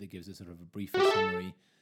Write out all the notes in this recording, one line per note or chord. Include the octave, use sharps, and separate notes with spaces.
F#4
G4
E5
A4